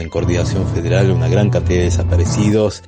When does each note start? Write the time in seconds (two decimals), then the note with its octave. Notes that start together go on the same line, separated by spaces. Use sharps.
0.18 E1 D2 A2 C3
0.85 B2
1.62 B1 F2
2.08 F2
2.25 B2 D#3 A3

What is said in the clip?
en coordinación federal una gran cantidad de desaparecidos,